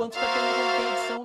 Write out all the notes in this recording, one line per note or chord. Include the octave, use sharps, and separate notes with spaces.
A#3 F#4 C5 E5 F5 A6